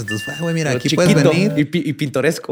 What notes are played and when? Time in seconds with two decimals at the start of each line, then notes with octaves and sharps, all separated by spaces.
0.08 A6 F7
1.05 D#3 C#4 B4 D5